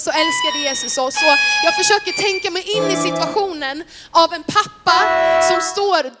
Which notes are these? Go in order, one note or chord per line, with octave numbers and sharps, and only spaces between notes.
B5
A#6
G#5
D7
E3 D4 C5 E5 G#5 D6
E4 F#4 E5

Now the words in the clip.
så älskade Jesus oss. Och jag försöker tänka mig in i situationen av en pappa som står